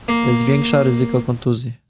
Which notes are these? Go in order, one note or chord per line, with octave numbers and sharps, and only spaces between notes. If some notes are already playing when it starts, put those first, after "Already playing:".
A#3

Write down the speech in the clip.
zwiększa ryzyko kontuzji.